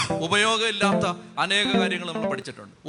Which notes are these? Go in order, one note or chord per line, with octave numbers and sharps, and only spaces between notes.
E3 G3
G3
F3 A3
C4
G3 A#3
A3
G3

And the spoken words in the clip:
ഉപയോഗമില്ലാത്ത അനേക കാര്യങ്ങൾ നമ്മൾ പഠിച്ചിട്ടുണ്ട്.